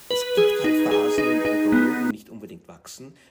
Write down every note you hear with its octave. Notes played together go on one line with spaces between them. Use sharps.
B4
G#4
D#4
G#4
D#4
D#4
B3